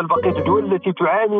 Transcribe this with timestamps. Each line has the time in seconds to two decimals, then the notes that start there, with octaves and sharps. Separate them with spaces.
0.16 B4
0.23 D5
0.31 C5
0.38 C#5
0.46 C#4